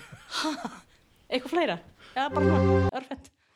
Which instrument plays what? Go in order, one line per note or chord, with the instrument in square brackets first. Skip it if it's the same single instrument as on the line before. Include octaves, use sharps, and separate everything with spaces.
[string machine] F#2 G4 C5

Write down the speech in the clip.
Ha, eitthvað fleira? Já, bara svona, örfend